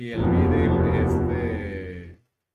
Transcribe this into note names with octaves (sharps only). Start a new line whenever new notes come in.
F1 D#2 B2